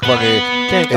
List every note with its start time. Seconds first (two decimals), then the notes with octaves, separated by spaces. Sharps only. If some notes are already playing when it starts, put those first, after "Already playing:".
0.03 B4 F#5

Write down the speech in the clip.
כבר אה, כן, אה,